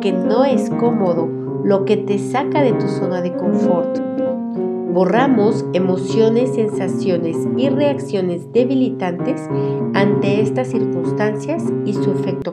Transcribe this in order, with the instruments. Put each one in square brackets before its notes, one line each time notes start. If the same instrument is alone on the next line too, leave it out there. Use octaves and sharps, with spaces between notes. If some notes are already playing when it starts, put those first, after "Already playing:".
Already playing: [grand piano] A#3
C#4
C4
G#3
A#3
D#3
D#3
C3
C#3
C3
C3
C3
C#3
D#3
C4
C#4
G#3
A#3
C4
C4
C4
A#3
F#3
F3
D#3
C3
C#3
C3
C#3
C#3
C3
A#2
C3
A#2
C3
C#3
C3
D#3
C#3
A#2
C#3
C3
C#3
C3
C3
C#3
A#2
C3
C#3